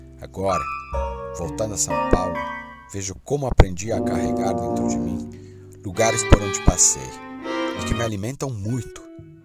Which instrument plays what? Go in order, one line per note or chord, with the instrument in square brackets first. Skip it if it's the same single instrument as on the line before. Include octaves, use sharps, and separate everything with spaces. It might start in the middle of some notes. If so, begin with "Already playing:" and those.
[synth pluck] D6 E6 D#7
C2 A#4 C#5
D3
A#3 C4 D5 A#5 D#7
B5 C#6 G6
[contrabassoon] B1 [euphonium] A#2
[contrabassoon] A#1
[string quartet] A2 A3 G4 B5
G4 G#5
B3 A4
C4
C4 E4 F4 G4 A#4 C5
F#2 A#3 D#5